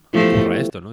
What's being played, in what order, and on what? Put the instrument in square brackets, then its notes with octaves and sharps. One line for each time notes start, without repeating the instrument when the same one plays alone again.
[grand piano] E3 B3 E4 G4 C5 [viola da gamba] F3 A3